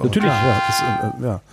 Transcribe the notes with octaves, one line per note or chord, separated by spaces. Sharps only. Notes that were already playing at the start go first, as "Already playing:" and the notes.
F4 G5